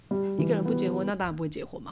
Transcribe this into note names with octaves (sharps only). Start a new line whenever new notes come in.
G3
E3
B3